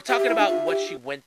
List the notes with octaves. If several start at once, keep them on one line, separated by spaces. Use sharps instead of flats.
G4 E5
G4
E4
D4
F4
G4